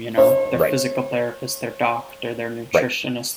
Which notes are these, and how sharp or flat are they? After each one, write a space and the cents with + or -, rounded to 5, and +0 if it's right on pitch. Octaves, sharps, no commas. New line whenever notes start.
C#5 -45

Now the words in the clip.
You know, their Right. physical therapist, their doctor, their nutritionist,